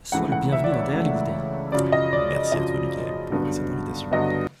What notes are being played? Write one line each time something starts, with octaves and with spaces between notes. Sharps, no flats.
C#2 C#3 E3 A3 F#5
F#5
E5
D5
C#5
C#2 C#3 E3 A3
F#2 C#3 F3 D5
D#5
D5
D5
F#2 C#3 F3 D#5
G2 D3 F#3 B3
G2 D3 F#3 B3 D#5